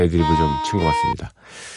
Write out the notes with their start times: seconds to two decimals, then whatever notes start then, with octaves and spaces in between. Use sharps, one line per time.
0.18 D#4
0.78 A#4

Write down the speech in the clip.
애드립을 좀친것 같습니다.